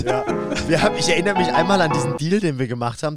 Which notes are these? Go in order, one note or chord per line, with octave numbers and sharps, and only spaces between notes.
G#4
D3 F3 G#3 A4
D3 G#3 B3 F5 G#5
B2 A3 F#5 A5
G#5 B5
G#5 B5
A2 F3 B3 A5 C#6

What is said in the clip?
Ja. Wir haben, ich erinnere mich einmal an diesen Deal, den wir gemacht haben.